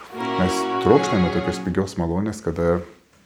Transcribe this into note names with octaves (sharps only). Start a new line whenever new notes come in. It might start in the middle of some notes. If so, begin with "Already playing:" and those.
A#2 A#3 C#4 E4 F#4 A#4
A#2 F#3 C#4 G#4 C#5